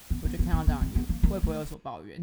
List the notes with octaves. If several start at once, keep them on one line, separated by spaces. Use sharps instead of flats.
B3
B3
B3
B3
B3
C4
B3
A#3
A#3
A3